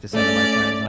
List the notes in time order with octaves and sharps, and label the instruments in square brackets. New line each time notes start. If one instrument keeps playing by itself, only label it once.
[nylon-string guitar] A3 [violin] C#4 D5